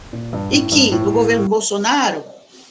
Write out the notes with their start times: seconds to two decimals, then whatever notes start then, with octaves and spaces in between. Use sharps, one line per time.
0.13 A#2
0.33 G2
0.52 A2
0.72 G2
0.91 A2